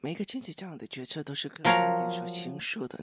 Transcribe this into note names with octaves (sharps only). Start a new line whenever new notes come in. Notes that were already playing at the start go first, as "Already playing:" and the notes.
F3 F#3 A#4 C#5 F5 A#5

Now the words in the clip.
每一个亲子这样的决策都是个人观点所形塑的。